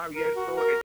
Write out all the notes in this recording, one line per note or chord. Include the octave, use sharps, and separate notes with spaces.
A#4
F#4
A#4